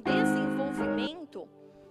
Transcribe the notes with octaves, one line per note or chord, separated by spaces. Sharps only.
D#3 G#3 C4 D#4 F#4
G#3 D#4 A#4 C#5